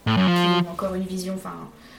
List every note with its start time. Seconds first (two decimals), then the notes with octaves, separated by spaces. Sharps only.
0.07 A2
0.17 F#2
0.27 F3